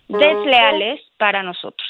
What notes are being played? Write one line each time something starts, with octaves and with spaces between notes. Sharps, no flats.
G#3
G3
G#3
C#4
D#4